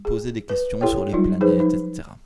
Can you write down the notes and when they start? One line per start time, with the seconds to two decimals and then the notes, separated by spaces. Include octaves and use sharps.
0.05 G#4
0.49 B4
0.81 E4 G4 A4 C#5 G5
1.13 F#3 G3 D#4 F4
1.41 F3 D#4 G#4 B4 C5
1.60 D#4